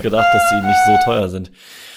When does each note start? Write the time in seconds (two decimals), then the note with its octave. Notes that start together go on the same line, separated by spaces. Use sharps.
0.18 F5
0.65 F#5